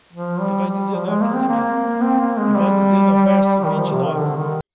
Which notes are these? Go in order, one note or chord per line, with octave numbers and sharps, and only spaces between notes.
F3
G3
G3
F3
G#3
A#3
C4
A#3
C4
A#3
G#3
G3
D#3
F3
C3
D#3
D3
D#3